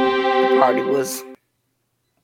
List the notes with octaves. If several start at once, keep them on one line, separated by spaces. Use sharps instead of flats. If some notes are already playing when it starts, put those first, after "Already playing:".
Already playing: C4 G4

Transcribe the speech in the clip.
The party was